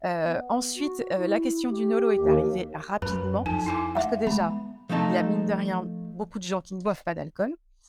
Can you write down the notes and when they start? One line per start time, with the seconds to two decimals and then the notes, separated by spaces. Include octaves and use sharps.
0.24 B3
0.77 F#4
1.17 E4
1.70 G4
2.15 D#2
3.02 F#2 B4 B5
3.46 F2 D#4 G#5
3.66 E4 G#5 D6
3.95 E5 F#5
4.27 G#3 B3 B5
4.89 F3 A3 C4 D#4 A5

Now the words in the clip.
ensuite, la question du nolo est arrivée rapidement parce que déjà, il y a mine de rien beaucoup de gens qui ne boivent pas d'alcool.